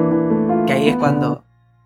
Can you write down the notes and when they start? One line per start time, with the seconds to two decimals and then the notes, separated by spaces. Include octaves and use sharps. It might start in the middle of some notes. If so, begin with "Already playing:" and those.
Already playing: E3 A#3 D4
0.11 E3
0.30 A3
0.49 F4
0.68 F4
0.86 B3
1.06 D3